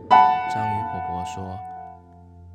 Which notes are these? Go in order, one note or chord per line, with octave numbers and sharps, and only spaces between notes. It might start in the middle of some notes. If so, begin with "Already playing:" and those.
F#5 A5 B5